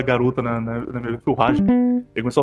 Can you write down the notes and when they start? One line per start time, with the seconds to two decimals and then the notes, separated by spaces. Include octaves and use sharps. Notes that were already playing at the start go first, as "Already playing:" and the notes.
1.49 D4
1.58 G3
1.68 B3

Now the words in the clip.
garota na, na, na minha o Raj. Ele começou